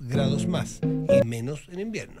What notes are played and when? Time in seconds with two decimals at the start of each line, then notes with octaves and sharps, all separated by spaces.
0.14 A#1 A2 F3
0.83 D#3 C4
1.09 G1 G2 C#5